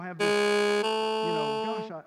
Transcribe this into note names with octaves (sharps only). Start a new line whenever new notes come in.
G#3
A3